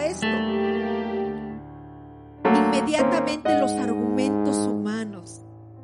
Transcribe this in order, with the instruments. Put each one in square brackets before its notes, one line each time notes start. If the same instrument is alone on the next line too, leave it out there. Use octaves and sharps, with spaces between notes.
[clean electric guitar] A3 [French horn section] A#3 G4
[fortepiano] F#3 A3 A#3
[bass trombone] D#3 [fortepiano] A#3 C4 C#4
[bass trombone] G#2 [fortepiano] D#5 F#5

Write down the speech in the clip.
esto? Inmediatamente los argumentos humanos,